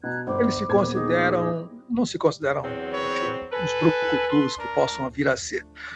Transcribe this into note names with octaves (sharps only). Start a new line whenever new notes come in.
B2 A#5 F#6 G#6
G1 C5 B5 D6
D#1 B3 C5 G#6
D#4 G#4 D6
E2 F#3 C4
B4 C#5
A4 B4 G#5
A4 C6
D4 A#4